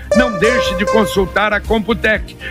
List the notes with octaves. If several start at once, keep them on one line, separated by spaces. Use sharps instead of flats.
D5
D5
C5
C5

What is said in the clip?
Não deixe de consultar a Computec.